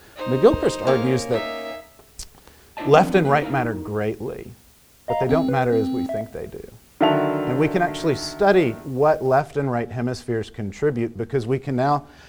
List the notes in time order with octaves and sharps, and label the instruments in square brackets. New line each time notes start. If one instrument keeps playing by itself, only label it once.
[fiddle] D#4 C5
[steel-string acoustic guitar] A#3 C#4
[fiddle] D#4 E5
[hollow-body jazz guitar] D4 E4 F#4 C5 D#5 A5
D3 F3 B3 C4
A#3 G#4 B4
D#4 E4 A#4 F5
[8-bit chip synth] D#5 F5 A#5
C4
B4
C4
E5
[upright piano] D3 D#3 F#3 E5 A5 F7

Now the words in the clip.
McGilchrist argues that left and right matter greatly, but they don't matter as we think they do. And we can actually study what left and right hemispheres contribute because we can now